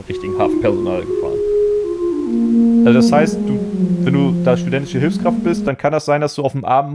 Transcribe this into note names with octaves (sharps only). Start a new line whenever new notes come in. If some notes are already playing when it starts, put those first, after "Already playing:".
F#4
D#4
F4
F#4
G#4
G#4
G#4
F4
F4
D4
A#3
A#3
F#3
G#3
G#3
F#3
F3
F#3
G#3
A#3
G#3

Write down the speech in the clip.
richtigen Hafenpersonal gefahren. Also das heißt, du, wenn du da studentische Hilfskraft bist, dann kann das sein, dass du auf dem Abend